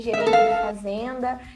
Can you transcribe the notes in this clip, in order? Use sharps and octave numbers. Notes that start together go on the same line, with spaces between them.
E5
A#4
A4
F5